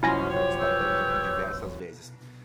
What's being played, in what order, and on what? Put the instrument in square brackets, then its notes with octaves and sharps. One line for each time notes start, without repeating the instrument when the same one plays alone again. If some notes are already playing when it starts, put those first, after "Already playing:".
[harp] F#2 F3 C6 [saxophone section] B2 C#4 [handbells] E4 G#5 A#6
[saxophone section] G4 C#5
[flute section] B4 E6 G6 [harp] C6